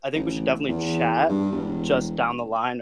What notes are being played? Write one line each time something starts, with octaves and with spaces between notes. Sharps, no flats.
A1
E2
G2
E1